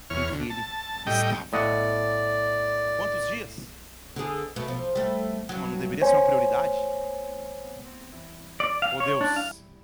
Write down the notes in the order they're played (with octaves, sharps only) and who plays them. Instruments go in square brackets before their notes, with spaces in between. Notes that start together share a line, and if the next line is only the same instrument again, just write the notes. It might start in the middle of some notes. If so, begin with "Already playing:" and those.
[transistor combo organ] E2 C#5 F6
D2
A5
A2 G3 D#5 G5
[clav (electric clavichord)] A2 D#5 F#5 [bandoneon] D5
[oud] D3 G#4
B2 A3
F3
G3 A3
G2 F#3
[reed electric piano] C5 C#5 G#5
[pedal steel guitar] D5
F5
C#5
D4
F5